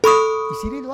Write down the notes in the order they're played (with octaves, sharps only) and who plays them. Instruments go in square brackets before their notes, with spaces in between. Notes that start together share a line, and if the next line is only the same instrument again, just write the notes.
[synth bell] A4 B5 C#6 D#6